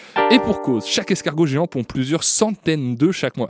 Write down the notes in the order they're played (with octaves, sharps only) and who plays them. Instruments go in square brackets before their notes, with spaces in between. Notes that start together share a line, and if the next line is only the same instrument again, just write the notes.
[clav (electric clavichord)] D4 G4 A#4 F5 G5 A5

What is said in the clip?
Et pour cause, chaque escargot géant pond plusieurs centaines d'œufs chaque mois.